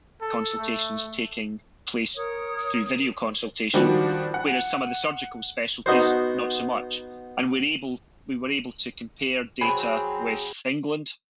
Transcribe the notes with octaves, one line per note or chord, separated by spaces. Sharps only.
A4
A3
A#4 C#5 D#6
D#3 F3 G3 D4 F#4
F#5
B3 D#4 F#4 C5
F#3 C4 G#4 B5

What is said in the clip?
consultations taking place through video consultation, whereas some of the surgical specialties, not so much. And we're able, we were able to compare data with England,